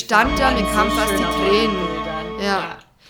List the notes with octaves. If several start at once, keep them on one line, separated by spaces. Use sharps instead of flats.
A#1 D3 E3 A3 D4 D#5 C#6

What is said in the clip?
stand da, mir kamen so fast die Tränen. Ja. ja.